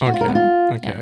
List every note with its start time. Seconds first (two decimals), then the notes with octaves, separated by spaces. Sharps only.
0.07 F#4
0.14 F4
0.21 A#4
0.28 B3
0.35 F4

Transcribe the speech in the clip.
Okay. or- Okay, Yeah.